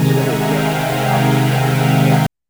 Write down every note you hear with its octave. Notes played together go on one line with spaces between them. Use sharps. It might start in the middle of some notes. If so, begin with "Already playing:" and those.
Already playing: C3 D#3 G#3 G#5 A#5
E5 F#5
F5 G5